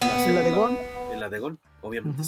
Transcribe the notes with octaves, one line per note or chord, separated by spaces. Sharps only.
B3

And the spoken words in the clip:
La, la de Gon. En la de Gon, obviamente, uh -huh.